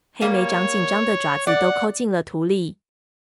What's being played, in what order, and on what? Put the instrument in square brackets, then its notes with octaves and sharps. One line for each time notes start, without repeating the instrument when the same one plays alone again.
[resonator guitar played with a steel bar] G3 A#3 [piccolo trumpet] C#5
[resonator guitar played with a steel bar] D5 [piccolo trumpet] F#5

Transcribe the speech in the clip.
黑莓长紧张的爪子都抠进了土里。